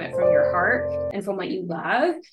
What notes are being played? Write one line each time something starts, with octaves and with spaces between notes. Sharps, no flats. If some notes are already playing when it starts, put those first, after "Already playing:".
Already playing: F1 F2
C5
D5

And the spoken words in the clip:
it from your heart and from what you love.